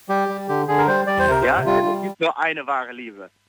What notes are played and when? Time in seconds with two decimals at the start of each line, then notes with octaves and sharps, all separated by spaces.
0.09 G3 G4
0.29 G3
0.48 D3 G4
0.68 D3 G#4
0.78 A#4
0.87 G3 C5
1.07 G3 D5
1.19 C5
1.28 C3 A#4
1.42 C3 C5
1.66 G3 F4
1.85 G3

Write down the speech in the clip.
Ja. Ja, denn es gibt nur eine wahre Liebe